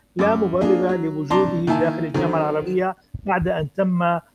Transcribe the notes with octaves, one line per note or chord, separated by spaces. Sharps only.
F#2 D6
A#3 D4 F4 G#4
F#3
C2 D4 A5 A#5 C6 D6
D#3 A#3 E4 G#5 A5
D3 D#3 F#3 C4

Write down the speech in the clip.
لا مبرر لوجوده داخل الجامعة العربية بعد أن تم